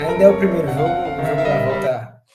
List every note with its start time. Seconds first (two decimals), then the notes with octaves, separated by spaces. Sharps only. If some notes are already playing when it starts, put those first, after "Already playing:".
Already playing: F#2 A4
0.09 A#4
0.16 C4
0.28 C#5
0.41 F#2
0.48 D5
0.67 C4 F#5
0.77 F5
0.86 F#5
0.93 C4
1.05 F5
1.19 D#3
1.25 E5
1.38 E5
1.44 G3 D#5
1.70 G3